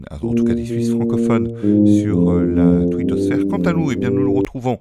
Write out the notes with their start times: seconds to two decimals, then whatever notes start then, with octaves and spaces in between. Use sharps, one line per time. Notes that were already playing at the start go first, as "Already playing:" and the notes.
0.23 A#2
0.70 A#2
1.63 G#2
2.09 F2
2.55 F2
3.02 G2
3.49 F2
3.95 G2